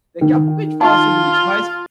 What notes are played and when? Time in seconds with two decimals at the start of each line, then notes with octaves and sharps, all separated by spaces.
0.21 D#3
0.81 F4 A5